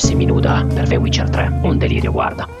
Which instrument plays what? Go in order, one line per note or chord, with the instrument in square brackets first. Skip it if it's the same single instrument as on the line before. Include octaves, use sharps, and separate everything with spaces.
[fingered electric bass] D#2 C3 A3 C#4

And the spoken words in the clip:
seminuda per The Witcher 3. Un delirio, guarda.